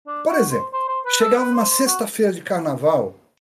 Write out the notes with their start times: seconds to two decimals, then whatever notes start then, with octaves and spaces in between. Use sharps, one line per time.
0.07 D4
0.29 F#4
0.51 C5
0.73 C5
0.88 C5
1.05 B4
1.21 A4
1.38 B4
1.54 C5
1.70 C5
1.86 F#4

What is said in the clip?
Por exemplo, chegava uma sexta-feira de carnaval